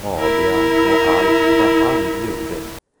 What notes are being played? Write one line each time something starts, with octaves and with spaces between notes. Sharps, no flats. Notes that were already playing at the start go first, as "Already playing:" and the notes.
E4 A#4